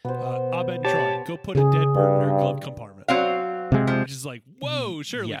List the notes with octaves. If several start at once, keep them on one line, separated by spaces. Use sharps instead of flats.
B2 B3 C5
G4 C#5 A5
C#3 G#4
G2
F#3 C4 F5
C3 G#3
F3